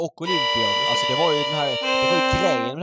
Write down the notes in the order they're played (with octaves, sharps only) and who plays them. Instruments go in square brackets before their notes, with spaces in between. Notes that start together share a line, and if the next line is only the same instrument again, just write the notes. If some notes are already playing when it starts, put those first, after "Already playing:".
[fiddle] A#4 D5 [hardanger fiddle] B5
[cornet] C4 [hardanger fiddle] C5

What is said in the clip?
och Olympier. det. Alltså det var ju den här... Det var ju grejen med